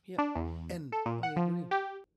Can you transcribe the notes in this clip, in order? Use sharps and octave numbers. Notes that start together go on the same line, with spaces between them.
D4
E2
A4
A#2
F#5
F3
G4